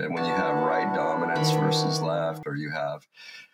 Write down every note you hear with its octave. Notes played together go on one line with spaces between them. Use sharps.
D4 E4 F#4 B4 F#5 A5
D#3 B5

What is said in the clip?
And when you have right dominance versus left, or you have